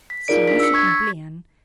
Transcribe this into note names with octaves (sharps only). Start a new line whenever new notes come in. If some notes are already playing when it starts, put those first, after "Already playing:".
B6
D#4 F4 G#4 A#4 D5 D7
D4 B6
E6 C#7
C#6 G#6 B6
A6